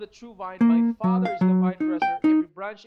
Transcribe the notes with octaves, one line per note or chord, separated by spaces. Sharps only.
A#3
F#3
F5
F#3
D#4
G5
D#4